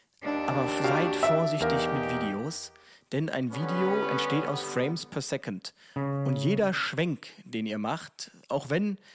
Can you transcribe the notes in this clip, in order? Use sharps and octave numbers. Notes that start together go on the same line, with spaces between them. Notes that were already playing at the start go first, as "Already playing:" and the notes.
D#2 D4
F#4 G4 F5
E5
E2 D#4 G4 A#4 F5
D3 G3 B3 C#4 B4
C#3